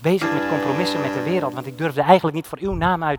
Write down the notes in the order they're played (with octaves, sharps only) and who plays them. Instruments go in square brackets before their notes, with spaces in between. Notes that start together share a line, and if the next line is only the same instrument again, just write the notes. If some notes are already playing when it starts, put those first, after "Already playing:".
[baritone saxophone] G2 [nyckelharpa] D4 B4 [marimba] E4 [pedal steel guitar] F5 G#5 A5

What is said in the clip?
bezig met compromissen met de wereld, want ik durfde eigenlijk niet voor uw naam uit